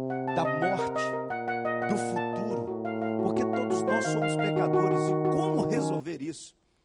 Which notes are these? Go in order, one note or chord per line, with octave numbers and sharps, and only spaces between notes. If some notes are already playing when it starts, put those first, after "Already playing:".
Already playing: C3
F#5
A5
D#5
F#5
A#4
D#5
A#4
A#2 F#5
F#5
D#5
F#5
F#5
A5
D#5
A#4
A2 F#4
F5
F5
F#4
F#4
F5
F#4
C5
D#3 F5
F5
F5
F#4
F#4
F#4
F#4
F#4
A#4
F#4
C#4